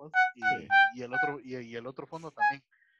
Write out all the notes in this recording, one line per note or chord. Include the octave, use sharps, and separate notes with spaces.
F#5
F#5
G5
F#5
G#5